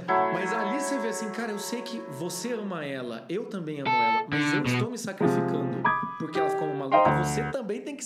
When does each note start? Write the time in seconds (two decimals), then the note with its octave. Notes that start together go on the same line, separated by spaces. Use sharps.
0.08 F#3 A3 E4
3.87 A4
4.33 D3
4.66 B2
5.20 C3 F3 G#3
5.84 B5 D6 D#6 G#6
6.35 G4
6.92 C5 D#5 F5 G5 A#5 C6
7.06 D2